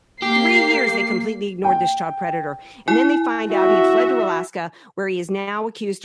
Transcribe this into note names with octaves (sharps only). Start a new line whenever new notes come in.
A#3 G4 C7
G5
E4 G#5
F#4 E5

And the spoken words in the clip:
Three years they completely ignored this child predator. And then they find out he had fled to Alaska, where he is now accused